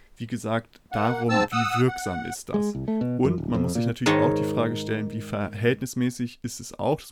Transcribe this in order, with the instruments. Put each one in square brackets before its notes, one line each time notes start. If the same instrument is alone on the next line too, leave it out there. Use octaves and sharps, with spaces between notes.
[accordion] A#3 F#5
G#2 C4 A5 E6
F#5 D#6 E6
F#5
[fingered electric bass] G#3
C2
A3
B2
F#2
D1
F2
A#2
[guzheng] G#2 D#3 C#5 D#5 A5